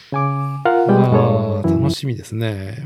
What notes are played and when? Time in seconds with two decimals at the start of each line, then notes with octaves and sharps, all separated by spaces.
0.12 C#3 G#5 D6
0.65 F4 A#4 F5 F#5
0.89 G3 G#3 B3 D5 G5
1.11 G2 G#3 A4 C#5
1.64 F#2 E3 E4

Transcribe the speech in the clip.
ああ、楽しみですね。